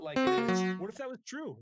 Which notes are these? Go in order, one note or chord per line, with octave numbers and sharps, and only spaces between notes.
C4
F#4
A#3
F#3